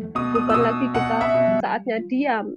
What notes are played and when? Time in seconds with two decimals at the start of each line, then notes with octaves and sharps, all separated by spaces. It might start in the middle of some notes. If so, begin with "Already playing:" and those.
0.15 B2 D#6
0.35 D#6
0.50 E6
0.54 B2 D#6
0.94 B2 F#5
1.21 E5
1.34 B2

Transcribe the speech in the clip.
bukan lagi kita saatnya diam.